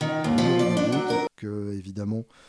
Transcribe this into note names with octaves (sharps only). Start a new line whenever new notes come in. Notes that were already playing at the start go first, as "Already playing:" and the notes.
D#3
D#2
F3
D5
D4
F#3
A#4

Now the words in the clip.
Yuri de Groot, que évidemment